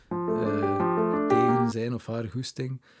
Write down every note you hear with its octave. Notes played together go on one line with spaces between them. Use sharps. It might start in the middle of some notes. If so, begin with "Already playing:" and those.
F3
A3
D4
G4
F3
A3
D4
G4
A#3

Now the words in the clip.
eh, tegen zijn of haar goesting.